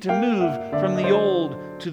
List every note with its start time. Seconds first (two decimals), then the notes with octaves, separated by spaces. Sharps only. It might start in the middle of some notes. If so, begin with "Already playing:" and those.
0.09 A#3 F5 G5
0.41 A#3 E5 F#5
0.72 D3 D5 E5
0.96 D#5
1.04 F#3 C5 D5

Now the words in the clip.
to move from the old to